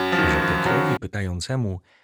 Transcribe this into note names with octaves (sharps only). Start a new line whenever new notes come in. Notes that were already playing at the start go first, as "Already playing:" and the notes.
Already playing: F#2 F#3
F3
D#3
F3
F#2 F#3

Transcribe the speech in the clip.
że Piotrowi pytającemu,